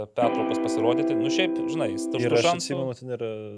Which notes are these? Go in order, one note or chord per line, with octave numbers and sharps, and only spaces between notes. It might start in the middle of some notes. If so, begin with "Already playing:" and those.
C4 E4 G4 B4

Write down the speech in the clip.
pertraukos pasirodyti. Nu šiaip, žinai, jis turi šansų. Aš atsimenu, ten ir